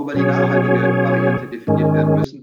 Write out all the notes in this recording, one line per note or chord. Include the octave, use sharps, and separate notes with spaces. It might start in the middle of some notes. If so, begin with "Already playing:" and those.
B2 F#3 C#4 G#4 C#5
G#2 D#3 G#3 C#4